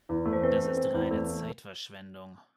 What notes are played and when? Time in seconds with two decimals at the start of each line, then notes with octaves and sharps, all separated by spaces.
0.09 E2
0.26 A3
0.33 C5
0.42 C4 B4
0.59 C4
0.77 C4
0.94 E2
1.11 A3 A4